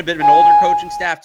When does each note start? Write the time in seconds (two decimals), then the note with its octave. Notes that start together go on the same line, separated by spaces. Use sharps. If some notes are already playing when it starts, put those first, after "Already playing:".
0.21 G#5